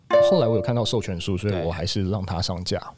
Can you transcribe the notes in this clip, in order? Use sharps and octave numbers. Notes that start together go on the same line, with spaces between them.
F4 D5